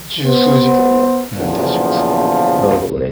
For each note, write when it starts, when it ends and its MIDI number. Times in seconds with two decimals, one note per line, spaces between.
0.23 1.21 59
0.23 1.21 72
1.35 2.85 35
1.35 2.85 40
1.35 2.85 46
1.35 2.85 49
1.35 2.85 53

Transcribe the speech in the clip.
十数時間ややったりしますけど、なるほどね。